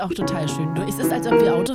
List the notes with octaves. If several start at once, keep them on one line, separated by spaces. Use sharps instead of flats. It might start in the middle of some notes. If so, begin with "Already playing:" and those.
C#3 E3 C#4
C#3
C#3
E3
E3 A#3 A#4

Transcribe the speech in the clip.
auch total schön. Du, es ist, als ob wir Auto